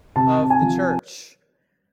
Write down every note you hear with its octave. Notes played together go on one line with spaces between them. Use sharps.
C3 A5
C3 A5
G#5
F3